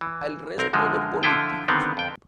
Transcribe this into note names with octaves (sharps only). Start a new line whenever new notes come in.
E3
B1 C4 A#4
F#2 D3 F3 G#3
D3 F3 E4 F4 G5
D3 D#3 G3 B3 C4
F2 G5